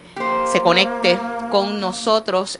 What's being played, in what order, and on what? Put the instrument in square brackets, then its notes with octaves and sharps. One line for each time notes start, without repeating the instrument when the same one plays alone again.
[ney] A#3 [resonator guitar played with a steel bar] G4 C5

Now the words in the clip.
se conecte con nosotros